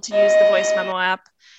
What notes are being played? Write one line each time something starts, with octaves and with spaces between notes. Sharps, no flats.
D#5